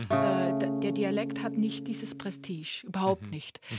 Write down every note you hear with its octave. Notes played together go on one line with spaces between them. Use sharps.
C#3 A3